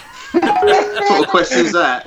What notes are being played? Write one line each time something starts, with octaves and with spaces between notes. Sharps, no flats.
G5
G#5
F#5
G#4
D5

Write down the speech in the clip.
what sort of question is that?